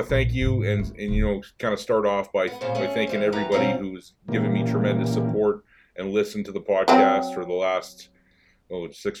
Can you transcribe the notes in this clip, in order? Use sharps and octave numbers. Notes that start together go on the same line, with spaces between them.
A#1
G#2
E4
D1
B3
A#2 C#3 C5
A3 C#4 G#4
E3 G3 C5
E2 G4 B4 A#5
B2 F3 C4 C#4 A#5
A#2 C#3 E3 G3 A#3
F#3 C4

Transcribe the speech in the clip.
to thank you and and you know kind of start off by by thanking everybody who's given me tremendous support and listened to the podcast for the last oh six